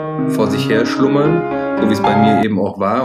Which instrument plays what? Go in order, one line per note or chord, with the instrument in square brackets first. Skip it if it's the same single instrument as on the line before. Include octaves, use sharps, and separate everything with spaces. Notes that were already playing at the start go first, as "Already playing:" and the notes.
Already playing: [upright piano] D#3
C3
C#3
D#4
G#3
F4
C#4
G3
C#3 F5 G#5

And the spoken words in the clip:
vor sich her schlummern, so wie es bei mir eben auch war.